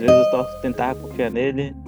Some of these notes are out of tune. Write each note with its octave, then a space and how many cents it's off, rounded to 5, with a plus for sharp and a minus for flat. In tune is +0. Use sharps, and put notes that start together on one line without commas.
D#5 -10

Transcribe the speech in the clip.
vezes o Thor tentava confiar nele